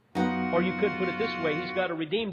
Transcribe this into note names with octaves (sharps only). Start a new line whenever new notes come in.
F#2 F#3 B3 D#4 F4 F#4 F#5